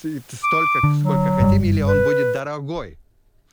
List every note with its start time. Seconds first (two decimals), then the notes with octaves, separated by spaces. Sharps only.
0.44 D6
0.84 D3
1.04 F#3
1.40 F#1 G2 G3
1.87 B4